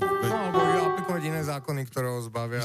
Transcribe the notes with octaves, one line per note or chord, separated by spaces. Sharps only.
G4
A4
F#4
G4